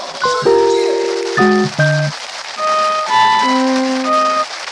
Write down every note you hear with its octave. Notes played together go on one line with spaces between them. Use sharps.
B4 C6 F#6
F4 G4 A#4 A#5
G#3 F#4 F#5 D#6 A6
D3 D#5 G6
D#5
A5 B5
C4
D#5